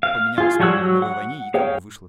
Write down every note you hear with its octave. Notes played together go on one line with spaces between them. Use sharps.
F5
F4 G#4
F3 G3 C#5 F#5 E6
F#3
F#5
G#4 C#5 F5 G5